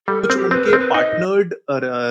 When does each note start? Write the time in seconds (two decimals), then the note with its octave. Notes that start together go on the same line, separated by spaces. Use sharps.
0.07 G3 A4
0.22 A#4
0.30 C4
0.37 G4
0.51 C4 B4
0.66 A#4
0.73 C4
0.80 B4
0.94 D#4 D#5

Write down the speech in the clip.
कुछ उनके पार्टनर्ड